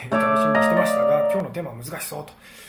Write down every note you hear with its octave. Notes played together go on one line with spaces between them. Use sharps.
A3 C#5 E5 D6
D#5 F5 A#5
D5